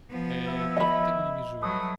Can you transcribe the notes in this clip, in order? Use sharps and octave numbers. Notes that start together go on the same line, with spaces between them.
F3 B3
E4 E5
D#5 B5
F#3 G3 A3 B4 D#6